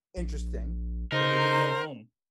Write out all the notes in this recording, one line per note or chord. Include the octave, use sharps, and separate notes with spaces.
A#1
C#3 D#4 A#4 C5